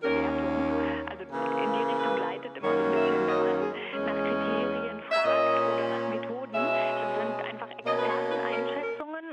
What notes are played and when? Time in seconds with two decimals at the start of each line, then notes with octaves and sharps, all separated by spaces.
0.02 D#2 D#3 A#3 C#4 A#4
1.32 C#3 E3 A#3
1.97 B4
2.63 F#2 D#3 F#3 A#3 C#4 C#5
2.96 E5
3.28 D#5
3.61 G#4
3.93 E2 C#3 G#3 C#4
5.11 E5
5.24 A#2 A#3 C#4 D#5
6.54 B2 G#3 C#4 E5
7.85 B2 A#3 C#4 D#5
7.97 B4
8.07 C#5
8.28 B4
8.50 A#4
8.82 A#4